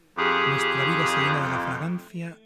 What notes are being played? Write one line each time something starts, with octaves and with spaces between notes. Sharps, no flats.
F2 G4 G#4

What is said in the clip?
nuestra vida se llena de la fragancia